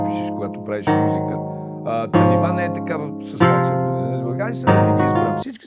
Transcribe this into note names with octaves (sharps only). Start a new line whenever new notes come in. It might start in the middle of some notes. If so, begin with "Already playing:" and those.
Already playing: G#2 F3 D#4
G#2 D#3 F#3
G#2 F3 C#4
C3 F3 F4
G#2 D#3 F#3 D#4
F#4
F4